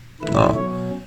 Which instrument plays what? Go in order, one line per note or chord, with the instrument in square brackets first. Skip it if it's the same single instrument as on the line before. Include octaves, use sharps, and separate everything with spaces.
[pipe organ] D#3 A3 E4 B4
B2 F#3 C#4 C#5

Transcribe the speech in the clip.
啊，